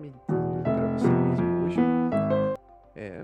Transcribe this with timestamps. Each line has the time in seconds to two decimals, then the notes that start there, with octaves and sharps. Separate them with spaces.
0.29 E2 B2
0.65 F1 E5
1.01 F2 C3 F3 B3
1.38 F2
1.75 E3 B3
2.12 G#1 E5
2.30 C5